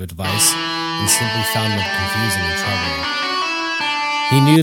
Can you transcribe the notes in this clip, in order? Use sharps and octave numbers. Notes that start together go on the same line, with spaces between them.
D3
E3
A3
A3
G3
B3
C#4
D4
F#4
E4
D4